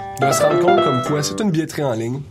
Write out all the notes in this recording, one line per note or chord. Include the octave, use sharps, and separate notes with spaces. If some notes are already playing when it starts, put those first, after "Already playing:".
Already playing: G3
A2 F5
E5
D5
F3 E5
F5
E3 E5
G2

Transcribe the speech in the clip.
de se rendre compte comme quoi c'est une billetterie en ligne.